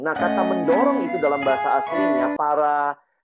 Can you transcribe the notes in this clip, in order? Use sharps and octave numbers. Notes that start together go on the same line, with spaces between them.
A3 C#4 D#5 F#5 F#6
B3 E4
F5
G#4 G#5
D4 B4 E5 C#6